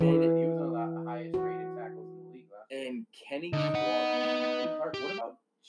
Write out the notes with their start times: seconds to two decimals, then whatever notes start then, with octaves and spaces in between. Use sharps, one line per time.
0.01 E3
1.34 F#4
3.53 D3 D4 D#4
3.75 B3 F#5
4.94 G4